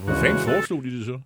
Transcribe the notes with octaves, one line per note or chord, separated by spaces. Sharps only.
E2 C#3 G#3 C#4 F#4
A4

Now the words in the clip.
Hvor fanden foreslog de det så?